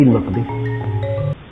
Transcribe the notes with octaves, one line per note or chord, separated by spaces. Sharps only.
C#4
G#5
A#2
A#6
G#2
C#5
D3